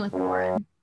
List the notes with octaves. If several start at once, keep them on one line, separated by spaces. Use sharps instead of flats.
F#2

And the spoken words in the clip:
with lauren